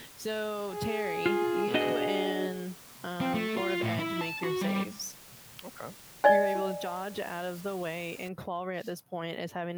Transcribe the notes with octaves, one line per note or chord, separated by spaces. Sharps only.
G#4
F4
D4 F#4 D#5
C4
A3
F4
A2
E4
A5
F#4
G3
D5 D#5 G#5